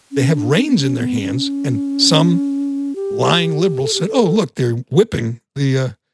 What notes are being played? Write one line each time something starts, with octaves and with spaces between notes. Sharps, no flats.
C#4
D4
D4
B3
C#4
B3
C#4
G4
A4
G4
A4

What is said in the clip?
They have reins in their hands, and some lying liberals said, "Oh, look, they're whipping the, uh,